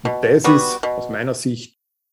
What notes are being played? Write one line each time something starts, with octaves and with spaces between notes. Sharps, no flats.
B2
G3 B3 F#4
B2